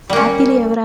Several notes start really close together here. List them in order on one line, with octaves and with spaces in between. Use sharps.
G3 A#3 C#4